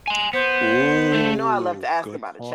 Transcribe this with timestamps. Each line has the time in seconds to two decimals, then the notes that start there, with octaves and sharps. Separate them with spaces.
0.08 G#5 C6
0.33 B3 C5
1.14 A3 A4